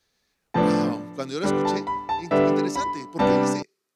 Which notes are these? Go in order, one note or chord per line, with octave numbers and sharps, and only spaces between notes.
A2 F3 B3 D4 A5
D3 G3 B3 D4 B4
A5
B5
A5
D3 G3 B3 D4 E5
B5
C3 G3 B3 D4 A5